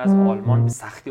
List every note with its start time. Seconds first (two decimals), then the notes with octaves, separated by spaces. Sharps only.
0.04 G3
0.45 A#2